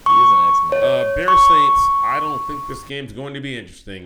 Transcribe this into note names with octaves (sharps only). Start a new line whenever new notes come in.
C#6
C#5
C#6